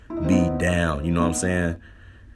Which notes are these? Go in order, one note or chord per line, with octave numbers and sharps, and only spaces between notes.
E4
D#4
C4
B3 D#4
B3 D#4